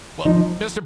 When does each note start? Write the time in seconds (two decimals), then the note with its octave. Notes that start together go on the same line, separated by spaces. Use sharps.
0.25 F3 D#4